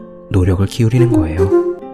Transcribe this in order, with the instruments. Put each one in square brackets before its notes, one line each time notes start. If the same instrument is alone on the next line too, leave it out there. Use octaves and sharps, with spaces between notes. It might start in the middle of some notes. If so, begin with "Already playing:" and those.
[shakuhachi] F4
D#4
G4
F4